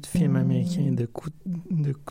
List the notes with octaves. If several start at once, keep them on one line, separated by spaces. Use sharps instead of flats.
F3 G3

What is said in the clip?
de film américain de, Ku- de